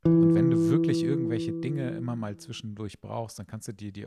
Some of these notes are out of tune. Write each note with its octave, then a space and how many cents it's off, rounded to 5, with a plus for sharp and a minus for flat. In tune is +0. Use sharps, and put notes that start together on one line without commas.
E3 +10